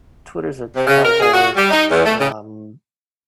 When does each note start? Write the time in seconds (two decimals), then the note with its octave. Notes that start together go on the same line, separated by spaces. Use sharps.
0.75 C3
0.87 C#3
1.03 A#4
1.20 G#4
1.33 F#4
1.56 G3
1.70 D#4
1.90 E2
2.04 A3
2.18 C#3